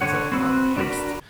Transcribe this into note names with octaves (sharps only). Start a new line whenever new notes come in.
D3 C#5 F#5
C4 F#4 B4 B5 E6
D4 F#4 A#4 B5